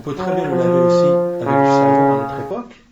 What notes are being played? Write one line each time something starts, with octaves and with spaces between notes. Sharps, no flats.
F#3
F3
C#3